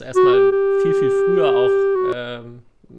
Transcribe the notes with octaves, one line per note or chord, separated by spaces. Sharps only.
F#4
G4
G4
F#4